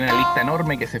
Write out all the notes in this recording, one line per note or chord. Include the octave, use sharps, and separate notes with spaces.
F#3 F4